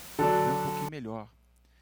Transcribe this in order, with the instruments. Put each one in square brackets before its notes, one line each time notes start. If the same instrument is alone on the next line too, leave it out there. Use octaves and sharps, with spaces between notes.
[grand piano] D3 F#3 D4 A4